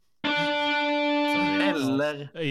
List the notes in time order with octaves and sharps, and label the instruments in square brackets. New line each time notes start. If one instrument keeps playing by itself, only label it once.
[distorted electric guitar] D4 D5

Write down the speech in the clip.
Eller,